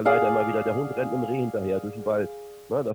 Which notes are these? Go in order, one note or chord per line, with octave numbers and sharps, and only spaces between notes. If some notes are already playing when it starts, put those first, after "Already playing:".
G#4 D5 F5 F#5